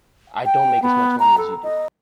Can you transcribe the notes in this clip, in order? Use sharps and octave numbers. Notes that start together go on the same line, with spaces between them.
G5
B3
A#5
A4
D#5